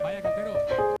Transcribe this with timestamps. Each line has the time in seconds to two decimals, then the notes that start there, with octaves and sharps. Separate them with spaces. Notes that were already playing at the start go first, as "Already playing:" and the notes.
Already playing: D5
0.25 D#5
0.55 D5
0.71 C5
0.78 G#4